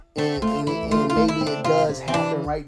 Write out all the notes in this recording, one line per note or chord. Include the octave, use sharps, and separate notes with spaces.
A3 C4
A3 F4
E3 E4
A3 F4
F4
A3
E4
C4
D4
C3 F4
C3
C4
E3 D4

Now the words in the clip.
and and and maybe it does happen, right?